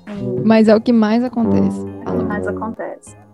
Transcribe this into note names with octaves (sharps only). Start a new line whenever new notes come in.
B2
G2
F#2
F#2